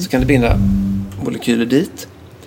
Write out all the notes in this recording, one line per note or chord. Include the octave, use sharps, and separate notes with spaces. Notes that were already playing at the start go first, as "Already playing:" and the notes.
B2
G2